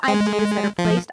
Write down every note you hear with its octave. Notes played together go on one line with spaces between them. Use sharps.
G#3
F3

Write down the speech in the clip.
ideas that are placed